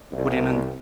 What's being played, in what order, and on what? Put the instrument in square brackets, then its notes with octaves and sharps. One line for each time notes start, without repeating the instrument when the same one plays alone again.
[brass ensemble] C2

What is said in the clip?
우리는